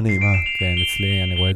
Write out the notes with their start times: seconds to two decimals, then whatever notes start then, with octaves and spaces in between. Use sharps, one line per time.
0.09 C7
0.21 D7
0.34 E7
0.46 F7
0.59 F7
0.77 G7
0.93 F7
1.11 F7
1.36 G7